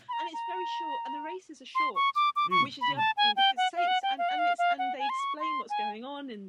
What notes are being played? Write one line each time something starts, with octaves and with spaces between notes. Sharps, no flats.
B5
A#5
A#5
C6
C#6
D6
D6
C#6
B5
A5
G#5
G5
F#5
F5
F#5
G5
F5
F#5
F5
F5
F#5
G#5
C6
C#6
C6
G#5